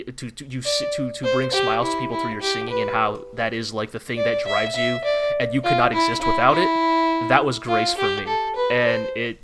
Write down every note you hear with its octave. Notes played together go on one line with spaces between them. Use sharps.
D5
C5
G4
E4
E4
G4
B4
D5
E5
E5
D5
F4
E4
E4
E4
F4
G4
A4
B4
C5